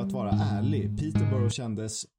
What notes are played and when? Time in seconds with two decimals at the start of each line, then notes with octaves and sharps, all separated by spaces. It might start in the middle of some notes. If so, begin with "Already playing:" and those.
Already playing: G3
0.32 G#2
1.15 G#2 G#3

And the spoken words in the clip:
att vara ärlig. Peterborough kändes,